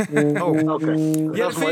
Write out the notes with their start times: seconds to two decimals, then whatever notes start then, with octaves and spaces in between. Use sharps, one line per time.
0.12 D3
0.46 D#3
0.79 D#3